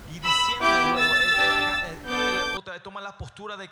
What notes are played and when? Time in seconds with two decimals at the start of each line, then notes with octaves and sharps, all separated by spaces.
0.24 B5 E6
0.61 B3 E4 G4 D6 G6
0.98 E6 A6
1.34 D4 G4
2.08 B3 D4 A4 D6 G6